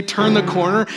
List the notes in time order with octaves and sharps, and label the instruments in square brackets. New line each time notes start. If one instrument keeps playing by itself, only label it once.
[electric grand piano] D3 F3 F#3 G4 A4